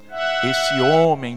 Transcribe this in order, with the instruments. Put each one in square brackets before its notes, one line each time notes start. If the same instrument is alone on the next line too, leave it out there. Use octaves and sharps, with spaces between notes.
[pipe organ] E5 F#5